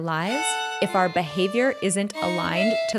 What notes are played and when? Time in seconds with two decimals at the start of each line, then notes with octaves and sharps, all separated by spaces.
0.24 A4 F#5
0.87 F4
1.23 D5
2.14 D#4 C#6
2.53 E5 F5